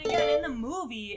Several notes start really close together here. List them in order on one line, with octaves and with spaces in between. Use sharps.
A4 F#5 F5 D5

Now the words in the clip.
again, in the movie,